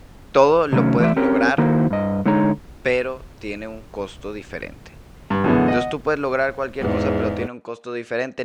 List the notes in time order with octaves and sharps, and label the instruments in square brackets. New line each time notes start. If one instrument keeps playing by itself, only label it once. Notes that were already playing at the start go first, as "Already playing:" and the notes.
[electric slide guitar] C3 D#3 F#3 A3 C#4
E3 A3 A#4 D5 E5
C4 C#4 G4 A#4
D#3 A#3 D#4 E4 F#4 C5
G2 D#5
D3 G#3 D#4 C#5 A#5
[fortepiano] G2
F#2 B2 D3 E3 G#3 B3
D#5 F#5
[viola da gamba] E2 G#2